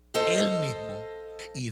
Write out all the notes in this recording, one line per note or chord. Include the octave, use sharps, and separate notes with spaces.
A4 C5 D#5 F5